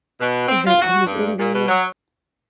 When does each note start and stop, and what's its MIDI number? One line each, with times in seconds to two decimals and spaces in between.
0.20 0.45 47
0.48 0.60 60
0.67 0.79 65
0.82 1.03 66
1.06 1.31 43
1.39 1.50 46
1.54 1.65 47
1.68 1.84 54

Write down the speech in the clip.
ich weiß auch nicht, irgendwie